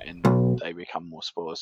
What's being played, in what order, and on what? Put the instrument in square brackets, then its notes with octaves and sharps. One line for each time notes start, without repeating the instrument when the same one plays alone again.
[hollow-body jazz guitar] B1